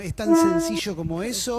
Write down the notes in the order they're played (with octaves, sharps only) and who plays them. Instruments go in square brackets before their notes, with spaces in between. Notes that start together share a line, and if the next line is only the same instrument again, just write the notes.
[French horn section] E4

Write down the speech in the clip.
Es tan sencillo como eso.